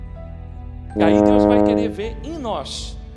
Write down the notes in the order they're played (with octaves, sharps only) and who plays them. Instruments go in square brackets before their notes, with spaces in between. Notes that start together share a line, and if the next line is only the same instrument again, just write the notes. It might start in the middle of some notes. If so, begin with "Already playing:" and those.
[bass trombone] G#2